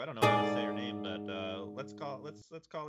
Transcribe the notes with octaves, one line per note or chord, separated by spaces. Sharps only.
G#2 G#4 D5